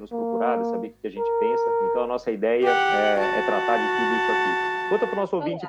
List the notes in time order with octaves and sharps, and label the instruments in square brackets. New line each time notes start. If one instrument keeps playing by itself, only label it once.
[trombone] A#3
A#4
[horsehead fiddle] G4 F#5
F#4 A5